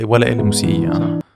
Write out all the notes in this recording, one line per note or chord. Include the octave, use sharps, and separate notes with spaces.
B3
G#2
E3
D4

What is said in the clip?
ولا آلة موسيقية ها صح.